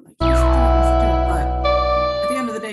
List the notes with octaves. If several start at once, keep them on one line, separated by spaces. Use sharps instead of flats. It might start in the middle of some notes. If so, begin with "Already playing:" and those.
B1 E4
D5